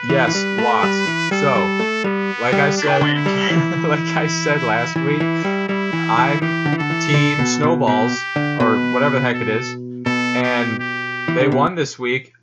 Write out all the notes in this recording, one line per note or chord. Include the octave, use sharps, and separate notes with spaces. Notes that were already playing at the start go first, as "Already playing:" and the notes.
Already playing: B4
E3
E3
G3
A3
G3
E3
G3 A4
G3
A3
G3 B3
G3
D4
D3
E4
G3
E3
E3 E4
E3
G3
G3 E4
E3
E3
E3 G4
D3
E3
D3 A4
E3
D3
B2
B2
B2 G4
D3
B2 B4
A4
B2 A4
G4
G4
E3
D3
B2